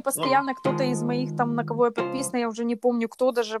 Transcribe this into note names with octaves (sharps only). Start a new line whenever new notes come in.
C6
D#3 F3 G#3 F4 G#4 C5
C#2 F3 F4 C5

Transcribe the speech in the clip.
постоянно кто-то из моих там, на кого я подписана, я уже не помню, кто даже,